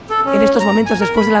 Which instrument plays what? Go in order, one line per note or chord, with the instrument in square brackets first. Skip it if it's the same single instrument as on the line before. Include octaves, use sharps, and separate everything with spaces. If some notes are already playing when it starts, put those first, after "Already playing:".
[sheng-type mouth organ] A4
C#4
A#5
G#5
A#4
B5